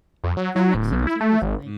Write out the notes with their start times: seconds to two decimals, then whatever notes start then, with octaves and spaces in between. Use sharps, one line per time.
0.24 F2
0.37 F#3
0.56 F#3
0.74 D1
0.92 B1
1.07 E4
1.21 A3
1.42 G#1